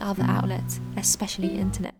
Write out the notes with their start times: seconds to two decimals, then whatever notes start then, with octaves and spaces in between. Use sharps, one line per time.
0.17 B2 F#3
1.43 G3 E4
1.62 A#1 G#2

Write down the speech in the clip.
other outlets, especially internet